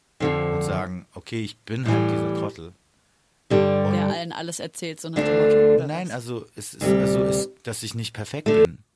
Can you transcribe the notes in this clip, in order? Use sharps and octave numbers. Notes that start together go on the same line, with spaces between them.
F2 D3 F3
A2 E3 G3
G2 D3 G3
D2 D3 A3 D4 F4
D2 C3 G3
D3 A3